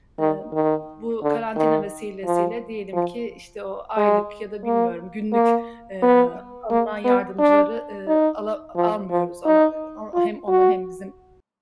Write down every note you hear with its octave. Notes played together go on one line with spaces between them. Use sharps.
D#3
D#3
D3
D#3
F3
F3
G#3
A#3
A#3
B3
A#3
B3
D4
D#4
F3
F3
D#4
F4
F#4